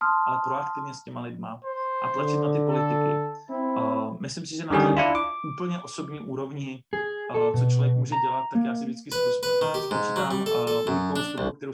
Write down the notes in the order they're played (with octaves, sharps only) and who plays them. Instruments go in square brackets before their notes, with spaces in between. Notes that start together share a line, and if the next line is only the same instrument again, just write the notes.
[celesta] A5 C6 D#6 F6
[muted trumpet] C5
[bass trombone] D3
[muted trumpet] A4
[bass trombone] C4 [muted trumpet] E4
[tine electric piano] D3 D#3 G3 C#4 G#4
D4 E4 F4
D6
[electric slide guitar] G#4
A4
B2
A#5
A#3
[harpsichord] B4
B4
D#3
G4
G#2
F#3
G3
A4
A4
F#2
D4
C2